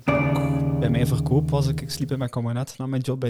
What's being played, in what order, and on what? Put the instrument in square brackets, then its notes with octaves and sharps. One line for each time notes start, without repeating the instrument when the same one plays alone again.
[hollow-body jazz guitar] D#2 C#3 D5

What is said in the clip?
ook bij mijn verkoop was ik, ik sliep in mijn kabinet na mijn job bij